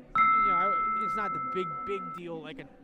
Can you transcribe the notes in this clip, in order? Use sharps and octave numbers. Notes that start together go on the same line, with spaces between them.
E6 C7